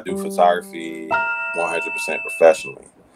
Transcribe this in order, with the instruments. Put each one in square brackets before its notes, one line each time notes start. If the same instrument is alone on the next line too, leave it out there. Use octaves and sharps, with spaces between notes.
[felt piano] G3
[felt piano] E5 A#5 F6 [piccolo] E7